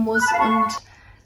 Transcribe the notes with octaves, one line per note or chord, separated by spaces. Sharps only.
F#6
B5
A5
F5
C#6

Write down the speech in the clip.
muss und